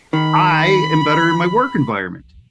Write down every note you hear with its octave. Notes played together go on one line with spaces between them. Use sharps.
D#3 B5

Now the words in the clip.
I am better in my work environment.